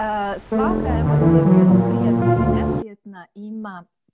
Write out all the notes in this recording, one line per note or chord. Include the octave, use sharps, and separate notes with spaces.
A3
F1
D#2
D3
E3
F#3
A#2
A#2
F4
D2
C2